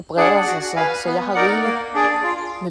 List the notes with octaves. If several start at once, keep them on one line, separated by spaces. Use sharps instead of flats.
D4 G#4 D5 F#5
F#4
B4 F5 G#5
B3
D#4 A#4 D5 F#5
A#3
D4 G#4 D5
F4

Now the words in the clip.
breder sig, så, så jeg har rigeligt med